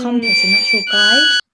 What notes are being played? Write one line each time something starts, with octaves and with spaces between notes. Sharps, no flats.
D7
F#6 G#6